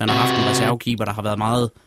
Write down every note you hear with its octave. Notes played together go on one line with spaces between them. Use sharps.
C3 F#4